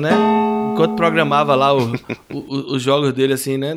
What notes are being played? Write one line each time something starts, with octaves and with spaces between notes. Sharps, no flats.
A3 G#4 F#5 A5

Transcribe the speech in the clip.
né? Enquanto programava lá o- o- os jogos dele, assim, né?